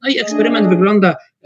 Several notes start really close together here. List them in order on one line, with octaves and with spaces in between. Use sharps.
D#5 G#4 A3 D4